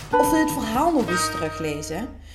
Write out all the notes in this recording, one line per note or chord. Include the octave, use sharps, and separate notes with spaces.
D4 B4 B5
D#4 A#4